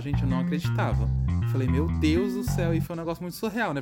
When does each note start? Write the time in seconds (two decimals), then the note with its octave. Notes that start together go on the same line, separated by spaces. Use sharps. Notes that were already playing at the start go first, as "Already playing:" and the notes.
0.13 A#1
0.30 F3
0.64 A#2
0.91 C2
1.28 F2
1.41 A#2
1.68 E2
1.88 E2
2.17 B3
2.47 F#1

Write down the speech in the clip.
gente, eu não acreditava. Eu falei, meu Deus do céu, e foi um negócio muito surreal, né?